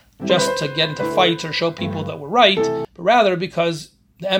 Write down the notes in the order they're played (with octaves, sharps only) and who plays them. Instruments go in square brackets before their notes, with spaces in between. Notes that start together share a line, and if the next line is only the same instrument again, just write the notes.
[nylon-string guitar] D3 G3 C4 E4
[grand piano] C5
B4
C5
[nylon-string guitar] D2 D3 A3 E4 [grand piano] B4
[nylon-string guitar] G2 F3 A3
[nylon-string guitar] C3 E3 A3 E4 [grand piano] A4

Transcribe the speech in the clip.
just to get into fights or show people that we're right, but rather because the